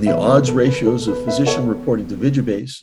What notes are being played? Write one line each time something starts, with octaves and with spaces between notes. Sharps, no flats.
E1 E2 B2 F#3 B3 B4 E5
B4
A4
B4
A4
B4
B4 E5
A4 C#5